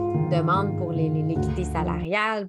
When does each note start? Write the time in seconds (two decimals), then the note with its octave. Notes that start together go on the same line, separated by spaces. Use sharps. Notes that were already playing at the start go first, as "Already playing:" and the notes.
Already playing: G#2 F4
0.14 D#3
0.54 G#2
0.95 D#3
1.35 D2 F#4
1.76 D3 F3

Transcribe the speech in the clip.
demandes pour l'équité salariale,